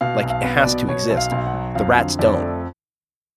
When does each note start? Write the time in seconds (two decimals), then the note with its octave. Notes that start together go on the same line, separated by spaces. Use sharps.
0.01 B2 F5
0.23 B1
0.30 F5
0.44 B3
0.59 D5
0.66 B2
0.88 B2 C#5
1.10 B1
1.17 F5
1.32 B1
1.46 F#5
1.54 F#3
1.75 F2 F5
1.97 D3
2.19 F2 D5
2.41 A3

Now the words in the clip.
Like it has to exist. The rats don't.